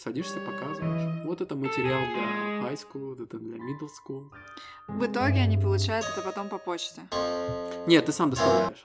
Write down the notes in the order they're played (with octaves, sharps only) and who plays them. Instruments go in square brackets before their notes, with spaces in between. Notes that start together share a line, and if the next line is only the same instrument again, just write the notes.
[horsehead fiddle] G3 C#5
[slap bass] E3 [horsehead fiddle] D#5
[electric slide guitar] A4
G#4
G#3
[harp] B5 C6 A6 B6
D#6 F6 G6 A6 D7
G#3 C4
G2 G#4 E5 D6 C#7 D#7
[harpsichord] C#5 D#5
F2 F3 C#6
F#2 E3 C4 F4 C#5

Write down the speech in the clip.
садишься, показываешь. Вот это материал для high school, вот это для middle school. В итоге они получают это потом по почте. Нет, ты сам доставляешь.